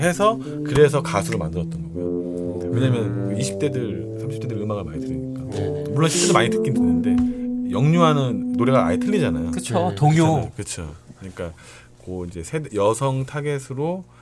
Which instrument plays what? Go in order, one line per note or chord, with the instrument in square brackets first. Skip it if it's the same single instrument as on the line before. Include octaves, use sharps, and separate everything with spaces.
[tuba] C3
D3
E3
F2
F2
F2
G2
G2
A2
C3
D3
F3
A3
B3
B3
B3
B3
B3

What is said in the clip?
해서 그래서 가수를 만들었던 거고요. 어. 왜냐면 음. 그 20대들, 30대들 음악을 많이 들으니까. 네네. 물론 10대도 많이 듣긴 듣는데 영유아는 노래가 아예 틀리잖아요. 그쵸. 네, 동요. 그렇죠. 그러니까 그 이제 세대, 여성 타겟으로